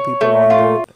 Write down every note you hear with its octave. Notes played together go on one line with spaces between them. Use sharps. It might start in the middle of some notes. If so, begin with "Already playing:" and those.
Already playing: C#5
A3
F4